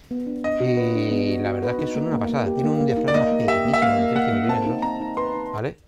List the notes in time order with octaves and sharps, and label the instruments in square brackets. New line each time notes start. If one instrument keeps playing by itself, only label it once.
[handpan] B3
D4
[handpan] D4 [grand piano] D#5
[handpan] F#4
B4
D4
B3
F#4
F#4
B4
D#4
A#3
A#3
A#3
G4
A#3
A#3
D#4
[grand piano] D5
[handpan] A#3 [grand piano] D#5
[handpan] A#3
[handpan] G4 [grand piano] E5
[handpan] A#3
[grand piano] E5
[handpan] A#3 [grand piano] F5
[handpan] A#3
[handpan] A#3 [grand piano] F#5
[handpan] A#3
[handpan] C4 [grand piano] A5
[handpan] D#4
[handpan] C4 [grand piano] A#5
[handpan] D#4
[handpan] B4 [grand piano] C6
[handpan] D#4